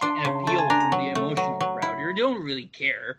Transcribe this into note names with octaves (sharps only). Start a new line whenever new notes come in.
D4 C6
C#3
A3 A5
G#5
D4 A#5
A#5
F#3
A3
F#3 A#5
F#3
E4 B5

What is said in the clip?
an appeal from the emotional crowd. You don't really care.